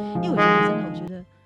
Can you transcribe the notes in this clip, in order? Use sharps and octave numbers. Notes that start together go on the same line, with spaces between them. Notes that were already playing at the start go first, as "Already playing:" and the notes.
Already playing: G#3
F3
D#3 G#3
D#3